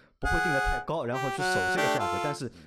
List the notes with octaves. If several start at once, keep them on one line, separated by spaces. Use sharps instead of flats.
G#4 F#5
G4
F#3 F#5
A3 D4 G4
F4 A4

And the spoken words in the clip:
不会定的太高，然后去守这个价格。但是